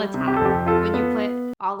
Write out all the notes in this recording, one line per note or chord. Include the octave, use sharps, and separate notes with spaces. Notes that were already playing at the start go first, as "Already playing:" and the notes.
Already playing: G3
C3
G4
A4
F2 G4
F4 A4
B3